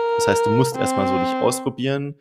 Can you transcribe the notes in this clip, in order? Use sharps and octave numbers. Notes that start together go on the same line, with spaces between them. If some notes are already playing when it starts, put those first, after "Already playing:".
Already playing: A#4
C4